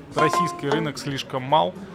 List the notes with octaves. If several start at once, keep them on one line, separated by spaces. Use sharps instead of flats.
F4
F4
A3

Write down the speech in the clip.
российский рынок слишком мал